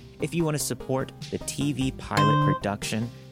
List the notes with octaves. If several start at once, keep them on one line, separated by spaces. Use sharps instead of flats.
D3 C5